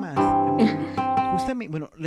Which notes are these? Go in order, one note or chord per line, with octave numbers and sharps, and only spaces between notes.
G2 E3 G3 C4
C4
C4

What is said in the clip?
más? Justamente, bueno,